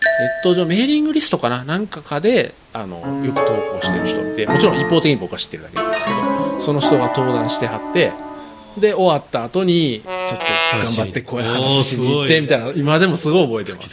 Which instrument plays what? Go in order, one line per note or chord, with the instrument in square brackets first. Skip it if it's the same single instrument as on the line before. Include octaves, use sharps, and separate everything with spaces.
[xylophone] E5 G6 A6
[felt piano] C#3
G#4 A4 C#5 D5
A#1 F#2 A6
D#4 A4
A#1 A3 F4 A5 A#6
[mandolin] A3 C#6 [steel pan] E4 F4
[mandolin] A#5 D#6
[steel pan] G#3 [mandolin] C#5 B5
[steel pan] C#4 C5
E3 D4
D#4 F#4
[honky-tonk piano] D4 D#4 F#4 E5 G5 B5
[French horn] F#3
E3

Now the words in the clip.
ネット上、メーリングリストかななんかかで、あの、よく投稿してる人を見て、もちろん一方的に僕は知ってるだけなんですけど、その人が登壇してはって、で、終わった後に、ちょっと頑張ってこういう話しに行って、みたいな、今でもすごい覚えてます。